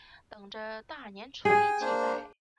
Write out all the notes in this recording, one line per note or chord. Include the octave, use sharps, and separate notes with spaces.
G#4 G5 G#5
A#3 D4 C5